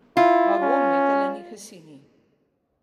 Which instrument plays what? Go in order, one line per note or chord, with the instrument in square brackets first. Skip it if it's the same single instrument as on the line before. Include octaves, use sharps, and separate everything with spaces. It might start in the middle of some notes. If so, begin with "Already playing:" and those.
[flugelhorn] E4 [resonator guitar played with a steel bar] F4
[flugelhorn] C#4